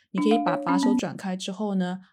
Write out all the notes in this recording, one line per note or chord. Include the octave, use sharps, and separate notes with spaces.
D4
F5
C#5
C#4
B3